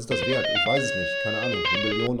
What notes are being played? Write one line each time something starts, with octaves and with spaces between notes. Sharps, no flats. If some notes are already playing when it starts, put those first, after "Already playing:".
C5
C5
C#5
D#5
F5
F5
C#5
C5
G#4
C5
C#5
G#4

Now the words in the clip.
ist das wert? Ich weiß es nicht, keine Ahnung. Eine Million